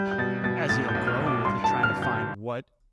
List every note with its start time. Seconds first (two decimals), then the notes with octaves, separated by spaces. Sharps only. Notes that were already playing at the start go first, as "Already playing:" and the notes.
Already playing: G3 G6
0.11 G6
0.18 B2 A6
0.44 B2 A6
0.69 A2 A6
0.88 G6
0.95 B1
1.07 F6
1.20 B1
1.26 D6
1.45 G2 C6
1.64 A5
1.71 G1
1.83 F6
1.96 G1
2.02 G6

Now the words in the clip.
as you know, growing with it, trying to find what